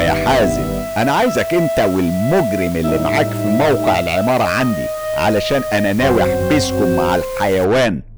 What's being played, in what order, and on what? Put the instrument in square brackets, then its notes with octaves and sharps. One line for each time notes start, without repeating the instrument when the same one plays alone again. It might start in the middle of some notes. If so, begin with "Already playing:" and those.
Already playing: [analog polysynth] G1 G2 D#3 G3 B3 [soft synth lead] E5
[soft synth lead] E5
[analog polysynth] A2 G3 D#4 [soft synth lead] E5
[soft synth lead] D#5
[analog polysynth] G1 F#2 F#3 C4 F#4 [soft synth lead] C5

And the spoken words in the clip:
يا حازم أنا عايزك أنت والمجرم اللي معاك في موقع العمارة عندي علشان أنا ناوي أحبسكم مع الحيوان